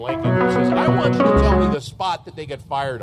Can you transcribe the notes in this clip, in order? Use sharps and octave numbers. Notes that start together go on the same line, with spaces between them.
E4
B2 F#3
B3
B3
F#3 E4
B2
B2
G#3 C#4
C#2
F#3